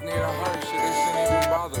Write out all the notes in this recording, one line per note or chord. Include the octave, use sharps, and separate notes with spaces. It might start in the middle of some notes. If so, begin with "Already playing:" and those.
Already playing: D5
C4
A4
D4
A4
D4
D4
A4 E5
E4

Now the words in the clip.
need a hearse, shit, they shouldn't even bother.